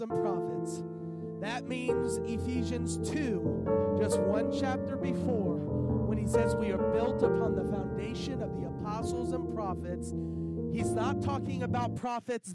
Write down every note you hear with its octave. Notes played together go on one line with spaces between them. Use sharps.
E3 F4 A4
A3
E3
E3
E3
A3
C#4
E3
F1 G4 A#4
A3
F2
E3
E3
A3
A3
F1
G2 A4 C#5
G2
G2 A#4 D5
C#4
G2
C#4
F3
G2
D3
E1
D2
E1
E1 A#4 D5
E1
A3 A4 C#5
E1
F3 G4 A#4
D2
C#3
A3
F3
C#3
C#3
F3
E2 F4
E3
A#3
E2
A#3
E3
E3
A#3
A1 F4
G2
A1
F3
A1